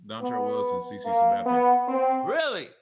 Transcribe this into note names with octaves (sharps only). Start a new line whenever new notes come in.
B3
A#3
B3
C4